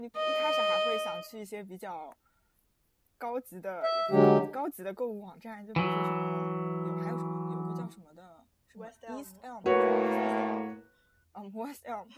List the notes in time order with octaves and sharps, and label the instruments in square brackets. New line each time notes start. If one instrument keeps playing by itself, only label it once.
[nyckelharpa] D#5
[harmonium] E5
D3 F#3 G#3 G4
[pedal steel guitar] E3 F#3
[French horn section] A2 A#3 [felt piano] F#4 B4 C#5